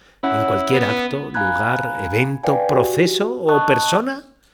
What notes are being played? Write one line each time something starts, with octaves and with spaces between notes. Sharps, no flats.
C#4 E4 F#5
B3
F5 G#5 A#5 B5 F#6 G#6
B4 D5 F5 G5 G#5
F#4 G4
D#5 A5 C#6 D#6 F#6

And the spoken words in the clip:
en cualquier acto, lugar, evento, proceso o persona